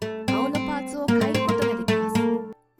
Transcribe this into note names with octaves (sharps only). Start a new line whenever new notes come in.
A3
C4
C4
A#3
A3
C4
A#3
A#3
A3
A#3